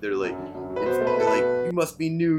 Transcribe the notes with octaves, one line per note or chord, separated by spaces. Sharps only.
B2
F#2
D3
F#2
F#3
B4
B2 C5
A3
B4
A3 A4
B2 B4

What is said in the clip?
They're like, it's like you must be new.